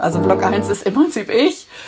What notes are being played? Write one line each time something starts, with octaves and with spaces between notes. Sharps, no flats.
G2 E3 G3 A#3 D4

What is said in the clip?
Also Block 1 ist im Prinzip ich,